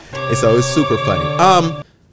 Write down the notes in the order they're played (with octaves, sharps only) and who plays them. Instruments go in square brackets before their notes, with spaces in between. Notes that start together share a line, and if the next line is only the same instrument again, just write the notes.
[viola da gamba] C3 [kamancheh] C#5 D6
[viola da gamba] D3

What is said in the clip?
And so it's super funny. Um,